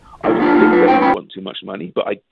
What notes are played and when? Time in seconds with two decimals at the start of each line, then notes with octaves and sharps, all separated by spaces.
0.24 C3 D#3 E3 F#3
0.39 A#3 B3 C#4 D4 F4
0.54 A3 D#4 F4
0.70 F#3 B4
0.88 C#4 C5 G5
1.00 C2 C#4 B5